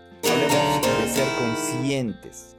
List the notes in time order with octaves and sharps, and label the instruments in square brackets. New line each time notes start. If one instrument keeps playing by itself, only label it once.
[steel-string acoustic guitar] E3 B3 D#4 F#4 A#4
D3 F#3 D#4 F5 A#5
A#2 C#3 A#3 C4 D#4 C5
G#2 D#3 E4